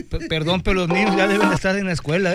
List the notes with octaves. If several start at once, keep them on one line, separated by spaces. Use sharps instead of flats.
F4 G4 C5 G5
E4 C#6 F6
C#7
C#4 D#4 B4 E6 F6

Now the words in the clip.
Perdón, pero los niños ya deben estar en la escuela.